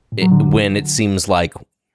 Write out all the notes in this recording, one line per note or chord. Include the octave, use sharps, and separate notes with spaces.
A2
F#3
D3